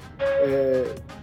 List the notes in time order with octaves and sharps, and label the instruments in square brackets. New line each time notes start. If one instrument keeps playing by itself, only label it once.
[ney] C#5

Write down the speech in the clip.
é,